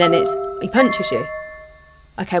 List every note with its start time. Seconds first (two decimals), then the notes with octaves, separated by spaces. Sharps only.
0.02 G4 E5 F5 E6
0.76 D#5 C#6 A6 C7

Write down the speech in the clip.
then it's, he punches you. Okay,